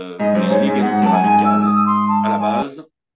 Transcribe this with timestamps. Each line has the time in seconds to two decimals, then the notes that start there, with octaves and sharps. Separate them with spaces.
0.19 G#2 D#5
0.35 F#2 C5
0.50 G#2 C#5
0.67 G#2
0.82 G#2 F#5
1.03 F#2 A5
1.14 G#5
1.24 G#2
1.45 E6
1.66 D#6
1.87 C6
2.08 A5
2.23 A5
2.40 G#5